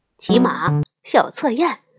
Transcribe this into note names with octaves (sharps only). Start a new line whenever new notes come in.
F#3 B3
D3